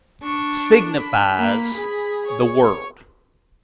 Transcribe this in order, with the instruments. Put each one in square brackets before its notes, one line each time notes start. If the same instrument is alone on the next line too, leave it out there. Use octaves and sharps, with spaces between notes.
[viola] D4 [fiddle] C#6
[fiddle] B5
[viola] A#3
G#4
[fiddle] C#5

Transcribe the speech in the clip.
signifies the world.